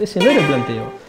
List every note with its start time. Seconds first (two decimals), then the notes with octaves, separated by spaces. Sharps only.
0.20 A#4
0.29 F4
0.38 G4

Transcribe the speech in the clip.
Ese no era el planteo.